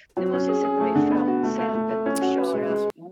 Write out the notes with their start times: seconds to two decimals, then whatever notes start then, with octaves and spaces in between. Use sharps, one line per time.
0.17 F#3
0.33 C#4
0.49 G#4
0.65 G#4
0.80 A3
0.95 D3
1.12 B3
1.28 F#4
1.43 A3
1.59 A3
1.74 A3
1.90 A3
2.06 C#4
2.22 F#4
2.38 B4
2.53 G#3
2.69 G#3